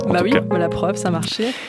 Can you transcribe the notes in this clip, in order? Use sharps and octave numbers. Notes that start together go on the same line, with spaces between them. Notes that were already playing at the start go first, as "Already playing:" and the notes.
Already playing: A#2 G#3 A#4 C5 C#5
A#2 F3 G#3 A#4 C#5
G#4 C5
A#2 F3 G#3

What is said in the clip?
En bah tout oui, cas. bah la preuve, ça marchait.